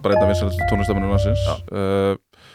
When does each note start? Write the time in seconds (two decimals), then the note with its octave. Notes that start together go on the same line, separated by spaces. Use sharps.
0.12 F2 D#5
0.59 A1 F5 B6
1.12 C2 G2 D5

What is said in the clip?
bara einn af vinsalistu tónlistamennum landsins uh,